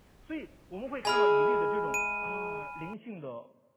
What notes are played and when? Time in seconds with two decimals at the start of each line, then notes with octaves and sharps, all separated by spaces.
1.05 G#3 E4 G#4 G#5 B5 F6
1.94 D#7